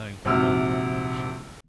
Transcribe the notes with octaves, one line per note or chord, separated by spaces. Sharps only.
A#1 G#2 C3 F#4 E6 F6